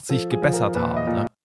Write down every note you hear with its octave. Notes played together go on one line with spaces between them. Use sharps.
F3 A4
G#4
F3
A#4
A#2 B4
D#5
A#2